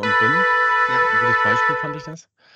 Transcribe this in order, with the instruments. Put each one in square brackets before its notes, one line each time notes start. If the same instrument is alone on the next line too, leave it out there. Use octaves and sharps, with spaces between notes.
[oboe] A4 [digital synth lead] B4